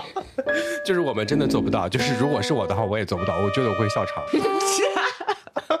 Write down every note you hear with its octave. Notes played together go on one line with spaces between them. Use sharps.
D5 G#6
A1
B3
D5 D#5
G4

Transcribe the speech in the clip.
就是我们真的做不到。就是如果是我的话，我也做不到。我觉得我会笑场。